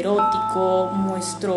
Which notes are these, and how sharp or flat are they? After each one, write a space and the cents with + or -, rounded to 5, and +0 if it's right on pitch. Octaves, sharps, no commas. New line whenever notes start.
A5 -15 E6 +0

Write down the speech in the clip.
erótico, muestro